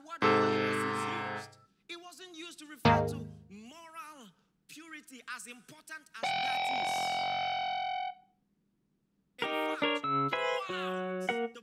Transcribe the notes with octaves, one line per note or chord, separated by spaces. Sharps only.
G#2 C3 A4 E6
D#2 G#2 D#3 A#3
F#5 G5
D#4 G4 A#4
D4 A#4 C#5
C#3 E6
B4 C5 E5 G#5 B5
F#3 F#4
A#3 A#4 F#5